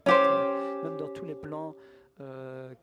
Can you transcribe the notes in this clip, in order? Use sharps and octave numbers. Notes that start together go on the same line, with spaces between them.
C#4 G4 C5